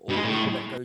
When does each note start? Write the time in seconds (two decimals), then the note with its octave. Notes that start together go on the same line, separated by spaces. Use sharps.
0.09 G2
0.17 G#3
0.24 A2